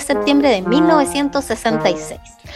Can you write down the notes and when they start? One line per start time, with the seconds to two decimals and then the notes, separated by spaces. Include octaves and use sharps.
0.10 G#2 G#3
0.64 F3
1.70 D#3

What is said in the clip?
septiembre de 1966.